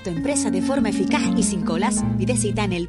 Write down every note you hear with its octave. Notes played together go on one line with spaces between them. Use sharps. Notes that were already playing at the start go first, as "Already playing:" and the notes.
C#4
C#4
A#3
C#4
G#3
C#4
A#3
F#3
G#3
A#3
G#3
A#2